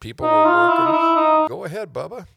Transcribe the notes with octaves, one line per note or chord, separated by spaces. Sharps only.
D#4
F4
E4
D#4
E4
D#4